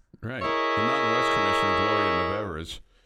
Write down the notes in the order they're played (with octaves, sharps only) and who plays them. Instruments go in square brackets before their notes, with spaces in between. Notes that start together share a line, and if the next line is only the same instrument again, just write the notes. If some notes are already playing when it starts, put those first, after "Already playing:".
[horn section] E4 G#4 A#4 C#5 D#5 E5